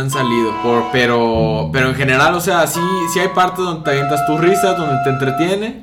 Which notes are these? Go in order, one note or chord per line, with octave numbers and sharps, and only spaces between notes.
E4 C6
F#5
E2 D#3 A#3
E4 C#5
F5 E6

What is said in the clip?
han salido, por, pero, pero en general, o sea, sí, sí hay partes donde te avientas tus risas, donde te entretiene,